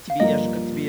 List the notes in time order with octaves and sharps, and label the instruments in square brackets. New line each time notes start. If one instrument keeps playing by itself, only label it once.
[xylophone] F5
[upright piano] G2 F3 A#3 F4 [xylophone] D#5